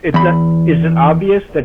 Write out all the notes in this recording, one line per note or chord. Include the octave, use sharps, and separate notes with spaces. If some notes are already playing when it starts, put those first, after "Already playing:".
E2 B5